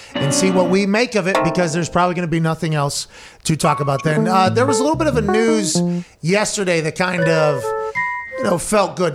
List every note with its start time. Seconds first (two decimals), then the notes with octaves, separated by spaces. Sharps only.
0.15 B2 F#3 C#4 D4 D5
1.35 D#3 A3 C4
3.64 C#6
4.17 A3
4.46 A2
4.68 A4
4.94 C2
5.13 D#2
5.29 F#4
5.48 D#4
5.75 F3
7.18 B4 C#5 A6
7.62 A4
7.95 B5 A#6 C7
8.32 C5